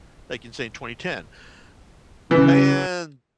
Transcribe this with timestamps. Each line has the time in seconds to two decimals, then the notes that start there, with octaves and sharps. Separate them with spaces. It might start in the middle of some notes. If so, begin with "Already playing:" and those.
2.31 C#3 E3